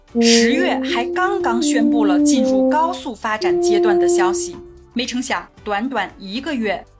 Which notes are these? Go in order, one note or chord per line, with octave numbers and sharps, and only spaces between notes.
A#3
C4
F4
D4
C4
F4